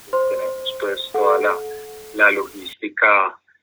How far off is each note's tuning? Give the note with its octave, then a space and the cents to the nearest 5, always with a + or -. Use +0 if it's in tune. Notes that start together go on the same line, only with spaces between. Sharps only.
C5 +0 C6 +0
A4 -30 F#5 -20